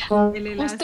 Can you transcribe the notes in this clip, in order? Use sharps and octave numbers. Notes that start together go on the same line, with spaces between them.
G#3